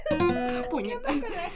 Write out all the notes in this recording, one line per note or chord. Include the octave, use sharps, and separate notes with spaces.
D#4
F4
B3